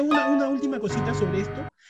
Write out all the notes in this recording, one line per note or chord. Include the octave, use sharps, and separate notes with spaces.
C#5 E5 A5 D#6 D#7
G#4
G1 D2 G#2 B2 D3